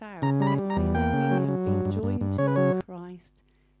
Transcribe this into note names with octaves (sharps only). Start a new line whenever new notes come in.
C#3 A#5
G3 A#5
B5
G3
A#5
E2
A#3 G5
C#3
F#3
F#3
G2
G2
G2
G2
C#3 C#5
B4
F#3 C#5